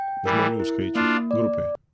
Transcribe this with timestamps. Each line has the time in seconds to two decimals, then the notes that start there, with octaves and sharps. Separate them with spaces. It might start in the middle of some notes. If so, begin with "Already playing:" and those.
Already playing: G5
0.25 E3 G3 A#4
0.60 E4
0.95 A#3 D4 F4
1.31 D5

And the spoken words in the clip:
žmonių skaičius grupėje?